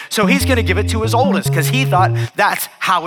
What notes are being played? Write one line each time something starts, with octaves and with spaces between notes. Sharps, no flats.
F#3
F2
A2
G3
C#3
A#2